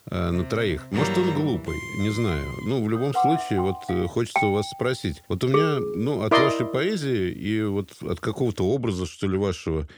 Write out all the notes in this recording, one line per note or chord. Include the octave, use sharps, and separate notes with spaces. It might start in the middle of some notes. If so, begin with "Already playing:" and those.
C3
G2 E3 F#3 G3 A#3 A#5
E3
C6
C#5 D#6
B4 F#5 C6 D6
D#4 E5
G5 C6
F5
G5
G#4
E4 A#4 D5 D#5 C6 D6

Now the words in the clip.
а, на троих. Может, он глупый, не знаю. Ну, в любом случае, вот э, хочется у вас спросить. Вот у меня, ну, от вашей поэзии и вот от какого-то образа, что ли, вашего,